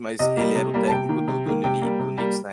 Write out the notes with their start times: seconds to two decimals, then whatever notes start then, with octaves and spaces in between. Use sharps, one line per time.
0.19 C3 D#5
0.37 G3 A#3
0.55 C3
0.74 G3 A#3
0.88 A5
0.91 C3 G5
1.09 D#3 A#3
1.28 C3
1.46 D#3 A#3
1.64 C3 G5
1.82 G3 A#3
1.99 C3
2.18 G3 A#3